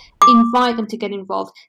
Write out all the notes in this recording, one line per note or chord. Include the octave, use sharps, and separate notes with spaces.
D6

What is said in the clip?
Invite them to get involved.